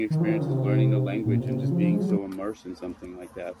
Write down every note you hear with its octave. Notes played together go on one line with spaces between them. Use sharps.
D#3
F3
D#3
C#3
C3
A#2
C3
C#3
F3
F3
G#3
F#3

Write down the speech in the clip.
experiences learning the language and just being so immersed in something like that.